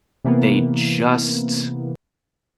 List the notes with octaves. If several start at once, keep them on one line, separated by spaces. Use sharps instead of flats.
C3 E3 A#3 B3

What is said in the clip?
they just